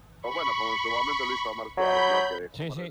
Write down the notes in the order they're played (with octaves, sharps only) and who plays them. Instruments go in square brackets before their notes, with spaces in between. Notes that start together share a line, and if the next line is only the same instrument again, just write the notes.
[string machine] B5 C#6
[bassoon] F#3 [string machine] B5 G6